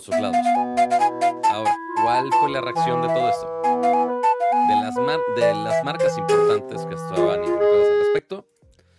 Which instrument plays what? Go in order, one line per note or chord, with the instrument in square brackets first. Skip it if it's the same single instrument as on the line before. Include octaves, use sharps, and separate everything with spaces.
[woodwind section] B3 [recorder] E5
[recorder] F5
F5
[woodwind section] B2 [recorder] G#5
[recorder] F5
F5
[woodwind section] E4 [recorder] G#5
[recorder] F5
[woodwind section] E4 [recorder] A5
[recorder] G#5
[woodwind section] F4
[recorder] A5
G#5
A5
[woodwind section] E3 [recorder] A5
[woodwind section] E3 [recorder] G#5
[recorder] E5
[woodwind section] E3 [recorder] F5
[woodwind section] B3 [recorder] G#5
[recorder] F5
G#5
[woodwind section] B4
[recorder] A5
F5
[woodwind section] B3 [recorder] G#5
[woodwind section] B4
[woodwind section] E3 [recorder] D5
[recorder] E5
[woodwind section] E3
[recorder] C5
[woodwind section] C3 [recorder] G#4
[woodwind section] E3
[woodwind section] G#3 [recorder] F4
[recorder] F4
[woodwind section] G#4